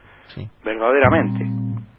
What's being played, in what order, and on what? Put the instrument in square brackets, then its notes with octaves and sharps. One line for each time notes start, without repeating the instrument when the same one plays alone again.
[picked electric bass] A#2 G3 C4